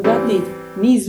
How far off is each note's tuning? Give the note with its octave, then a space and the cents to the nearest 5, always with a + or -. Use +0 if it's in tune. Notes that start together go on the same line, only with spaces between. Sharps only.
E3 +0 G3 -25 C4 +0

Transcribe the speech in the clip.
dati niz